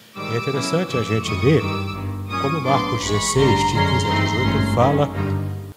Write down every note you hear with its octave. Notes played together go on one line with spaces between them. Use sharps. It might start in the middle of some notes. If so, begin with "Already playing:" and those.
G#2 D#3 G3 D6 E6
B2 F#3 A#3 C#4 E4
F#2 C#3 F3 D6 E6
F#2 D#3 G3 C#6 D#6
G2 D#3 G3 D6 E6
G1 G2 D#3
A#2 F#3 A#3 C#4 C#6 D#6
A#1 A2 F#3 B3 D4 C6 D6
G#1 G#2 E3 G#3 B5 C#6
A1 G2 D3 G3 A#5 C6
F#2 D3 F3 G#3 C#4 A#5 C6
G2 E3 A3 C4 D#4
G#1 G2 E3 A3 C#4
F#2 D#3 G#3 C#4
G2 D3 G3 A#3 D#4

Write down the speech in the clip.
É interessante a gente ler como Marcos 16, de 15 a 18, fala